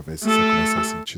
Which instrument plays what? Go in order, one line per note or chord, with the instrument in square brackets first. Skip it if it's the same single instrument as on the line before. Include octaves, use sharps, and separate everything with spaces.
[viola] A3 A4